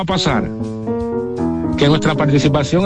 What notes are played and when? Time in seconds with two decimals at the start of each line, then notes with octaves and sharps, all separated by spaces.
0.08 F#3
0.34 A2
0.60 A2
0.87 A#3
1.12 B2 A#4
1.38 E2 E4
1.64 E2 D#4
1.90 G#3
2.16 C3 D4
2.42 F2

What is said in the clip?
a pasar? Que nuestra participación